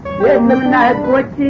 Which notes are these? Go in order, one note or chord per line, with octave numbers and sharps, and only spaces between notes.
C#5
G4
A#3
G5
D4
B5
D4
B4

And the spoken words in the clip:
የእስልምና ህጎች